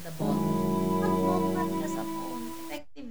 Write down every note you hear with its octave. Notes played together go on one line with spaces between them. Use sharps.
F#2 D#3 G#3 E4